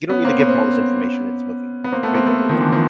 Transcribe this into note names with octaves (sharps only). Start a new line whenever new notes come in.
B3 C#4
A#3 C4
B3 C#4
C4
B3 C#4
B3
A#3 C4
A3 B3
A#3 C4
A3 B3
D#3 F3
D3 E3
D#3 F3